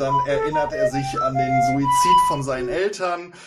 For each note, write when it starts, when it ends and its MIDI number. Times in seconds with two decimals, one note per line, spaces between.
0.08 0.22 83
0.28 0.46 69
0.52 0.67 82
0.70 0.86 75
0.92 1.12 79
1.16 1.28 88
1.33 1.75 77
1.81 2.37 83
2.56 2.71 66